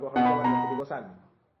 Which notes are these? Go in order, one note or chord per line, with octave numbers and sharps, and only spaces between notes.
B2 F#5
B5
B2 A#5